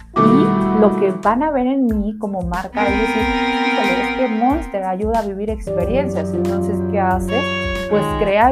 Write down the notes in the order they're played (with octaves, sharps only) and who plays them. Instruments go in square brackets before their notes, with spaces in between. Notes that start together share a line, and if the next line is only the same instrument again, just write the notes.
[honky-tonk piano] B2 D#3 A3 [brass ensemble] G3 E4 F#4 [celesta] D6
[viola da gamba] B3 C4 A#4
[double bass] F#2 [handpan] E3 G4 D5
[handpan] F4 F#4
[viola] C#5
[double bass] D#3 [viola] G#3